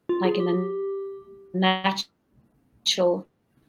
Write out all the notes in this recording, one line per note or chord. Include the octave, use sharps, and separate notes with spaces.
F4
G#4
G4